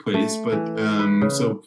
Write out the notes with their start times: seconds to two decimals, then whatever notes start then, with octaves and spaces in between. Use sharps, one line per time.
0.14 A3
0.52 E3
0.99 B4
1.21 C#3